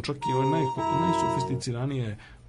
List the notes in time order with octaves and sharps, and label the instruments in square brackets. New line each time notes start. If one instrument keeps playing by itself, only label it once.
[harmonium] C3 [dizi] A#5
[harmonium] F#2 [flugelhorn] E4 [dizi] A#5